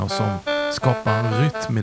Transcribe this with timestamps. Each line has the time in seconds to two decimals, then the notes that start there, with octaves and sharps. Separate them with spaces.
0.10 G3
0.46 D4
0.82 A3
1.06 A3
1.23 A3
1.31 B3
1.54 A3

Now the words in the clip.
och som skapar en rytm i